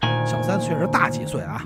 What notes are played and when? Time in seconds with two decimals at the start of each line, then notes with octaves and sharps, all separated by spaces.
0.03 D2 A#2 D#3 C5 G#5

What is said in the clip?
小三确实大几岁啊。